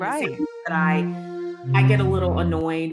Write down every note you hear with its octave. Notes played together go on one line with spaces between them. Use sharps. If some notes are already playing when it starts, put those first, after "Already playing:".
A#4
F3
F4
C3
F2